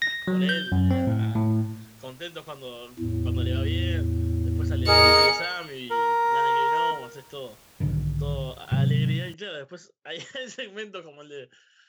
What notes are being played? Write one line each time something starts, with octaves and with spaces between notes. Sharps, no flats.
A#6
F#3
G6
F#2
C4
A2
A2
E2 A2
G#4 A#4 D#5 C#7
A#4
B1 G#2 D3 D#3
G#2 C3 D#3 F#3